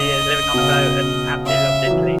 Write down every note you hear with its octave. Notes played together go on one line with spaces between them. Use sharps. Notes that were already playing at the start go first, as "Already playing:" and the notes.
Already playing: C#3 D#5
B2
C#3
C#3 E5
F#3
E3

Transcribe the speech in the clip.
of years living on a boat and absolutely loved Italy.